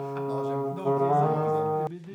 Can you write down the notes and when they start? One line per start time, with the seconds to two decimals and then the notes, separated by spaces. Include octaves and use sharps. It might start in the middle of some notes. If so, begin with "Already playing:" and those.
Already playing: C#3
0.85 C#3
0.99 C#3
1.10 D3
1.23 D#3
1.34 D#3